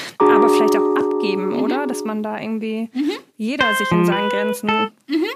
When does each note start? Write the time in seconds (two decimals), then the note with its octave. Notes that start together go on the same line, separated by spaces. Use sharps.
0.20 D4 F#4 G#4 A#5 D6
3.61 C5
3.92 F3
4.12 B4
4.69 A4